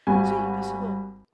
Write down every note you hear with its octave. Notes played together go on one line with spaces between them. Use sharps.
G#1 G3 F#4 G#5